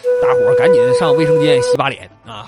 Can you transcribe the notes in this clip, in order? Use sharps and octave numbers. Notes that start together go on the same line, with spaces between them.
B4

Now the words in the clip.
大伙儿赶紧上卫生间洗把脸啊！